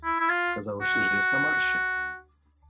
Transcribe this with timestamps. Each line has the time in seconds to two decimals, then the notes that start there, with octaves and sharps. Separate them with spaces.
0.05 E4
0.20 E4
0.29 F4
0.81 F#4